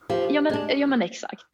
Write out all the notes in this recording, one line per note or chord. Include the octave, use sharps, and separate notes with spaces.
F3 G4
G#3 D4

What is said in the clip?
Ja men, ja men exakt.